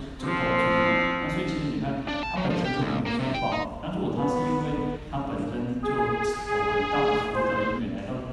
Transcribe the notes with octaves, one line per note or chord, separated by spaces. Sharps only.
F3 C4
D4
A5
F#3
F3
G4
C#2
A#3
C3
G5
D#4
B3
G#4
G#4
C5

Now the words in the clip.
就高追哦。那所以其实你看，他本身就很有福报。那如果他是因为他本身就有很大的福德因缘来到